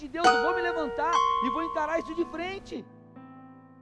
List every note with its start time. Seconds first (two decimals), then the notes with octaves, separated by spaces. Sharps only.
0.24 A#4 F#5 D#6 F#6
1.13 C6 C#6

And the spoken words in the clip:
de Deus, eu vou me levantar e vou encarar isso de frente.